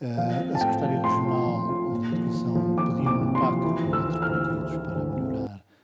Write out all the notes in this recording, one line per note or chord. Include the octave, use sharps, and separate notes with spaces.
F3 F5
C4
A5
A2 G5
F3
A2 C6
F4
F3
F4
A#2
F3
F3
F3
F3 D6
C2
D6
C2
C6
F3
E3
D2
E6
E3
F6
D2
D2
E3
D2
C3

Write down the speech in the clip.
A Secretária Regional da Educação pediu um pacto entre partidos para melhorar